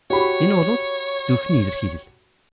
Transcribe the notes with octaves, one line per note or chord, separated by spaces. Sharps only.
F#4 G4 C#5 B5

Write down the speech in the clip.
Энэ бол зүрхний илэрхийлэл.